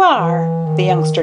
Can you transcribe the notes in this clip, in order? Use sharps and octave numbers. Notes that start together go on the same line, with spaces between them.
E3
D#3
D#3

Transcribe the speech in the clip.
are!" the youngster